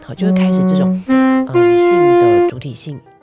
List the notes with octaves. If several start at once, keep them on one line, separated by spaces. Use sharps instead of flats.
F#3
C4
F4